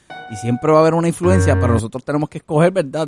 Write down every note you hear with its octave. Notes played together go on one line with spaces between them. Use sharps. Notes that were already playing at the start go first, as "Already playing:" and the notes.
F#5
F#2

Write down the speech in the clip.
Y siempre va a haber una influencia, pero nosotros tenemos que escoger, ¿verdad?